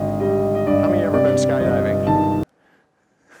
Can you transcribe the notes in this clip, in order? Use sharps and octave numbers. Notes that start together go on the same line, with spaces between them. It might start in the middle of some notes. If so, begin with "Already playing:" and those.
Already playing: G#1 D3 D#5
G3 D#5
D#5
G2 D5
C3 D5
G1 D#5
D#3 A5